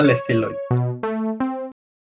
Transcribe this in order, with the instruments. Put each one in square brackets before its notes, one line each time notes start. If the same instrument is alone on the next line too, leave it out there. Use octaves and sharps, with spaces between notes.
[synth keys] C#5
B2
A3
C4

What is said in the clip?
El estilo.